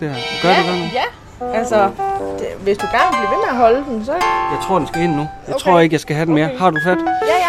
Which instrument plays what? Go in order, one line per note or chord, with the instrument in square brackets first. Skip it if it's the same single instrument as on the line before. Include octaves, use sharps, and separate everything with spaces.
[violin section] A#4 E5 F#5 G5 B5
[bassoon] B3
A#2
G4
G2
[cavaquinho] E5 G#5
F#4 C5 F5
C5 D5 G5 C6
F4 G4 A4 C#5
G5
[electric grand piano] G#6
E4
F#5
A4